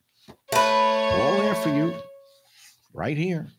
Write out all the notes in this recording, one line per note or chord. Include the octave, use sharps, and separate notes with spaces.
A3 B4 C#5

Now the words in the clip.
It's all there for you, right here.